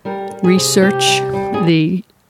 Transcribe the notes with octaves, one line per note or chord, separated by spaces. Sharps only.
G3 A#4
G3
G#4
C3
C3 G4
G3
G3
G#4